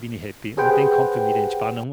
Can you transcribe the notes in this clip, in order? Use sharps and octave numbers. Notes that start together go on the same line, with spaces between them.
G4 G#4 B4 C5 F#5 G5